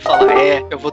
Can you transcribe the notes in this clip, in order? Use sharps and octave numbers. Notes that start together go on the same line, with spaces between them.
D#5
F#5
G4
A4
G4